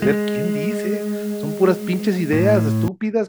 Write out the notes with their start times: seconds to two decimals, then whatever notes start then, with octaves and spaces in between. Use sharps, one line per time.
0.02 G#3
2.33 A2